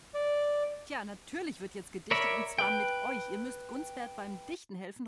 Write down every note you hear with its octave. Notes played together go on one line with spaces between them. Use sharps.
D5
A#4 C#5 D5 E5 B5
B4 G5